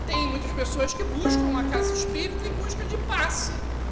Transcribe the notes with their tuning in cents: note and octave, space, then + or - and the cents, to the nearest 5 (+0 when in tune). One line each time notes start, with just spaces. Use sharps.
C6 -25
C#4 -25
G4 +20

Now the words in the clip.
Tem muitas pessoas que buscam a casa espírita em busca de passe.